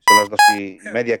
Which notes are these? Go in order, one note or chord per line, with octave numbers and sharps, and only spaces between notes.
B5
G#5